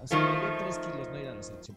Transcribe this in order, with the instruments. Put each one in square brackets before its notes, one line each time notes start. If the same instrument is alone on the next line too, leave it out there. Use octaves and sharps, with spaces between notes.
[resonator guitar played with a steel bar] D#3 F3 A3